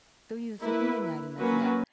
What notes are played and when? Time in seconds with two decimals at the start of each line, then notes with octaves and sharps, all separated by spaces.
0.60 A#3 E4 B4
1.38 F#3 A#3 C#4 F#4 B4